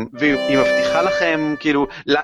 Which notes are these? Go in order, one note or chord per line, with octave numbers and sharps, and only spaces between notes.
E3 G3 C4 D5